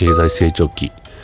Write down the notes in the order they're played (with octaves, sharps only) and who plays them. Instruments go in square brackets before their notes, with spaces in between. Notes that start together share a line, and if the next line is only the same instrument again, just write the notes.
[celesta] B4 D#6